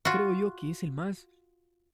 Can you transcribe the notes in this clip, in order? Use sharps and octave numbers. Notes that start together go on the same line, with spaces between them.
F4 F#4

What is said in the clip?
creo yo que es el más